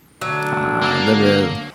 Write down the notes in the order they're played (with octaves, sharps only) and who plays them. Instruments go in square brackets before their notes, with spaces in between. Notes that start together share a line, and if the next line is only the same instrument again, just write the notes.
[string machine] D3 A3 [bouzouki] F#3 [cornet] D4
[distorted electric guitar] A#3 A#4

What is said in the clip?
Nei, det blir